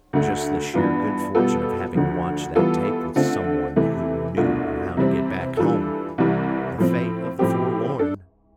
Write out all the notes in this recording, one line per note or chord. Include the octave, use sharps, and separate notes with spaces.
D2 D3 A3
G2 E3 B3 D4 F4
B2 G3 B3 F4 A4
D2 D3 F3
E3 G3 B3 F4 A4
D3 A3 C4 F4 A4
C3 E3 A3
C2 B2 A3 D4 F4
C3 E3 G3 C4
E3 G3 D4 F4 A4
C2 C3 E3 G3
A2 F3 C4
A2 F3 C4 G4
D4 A4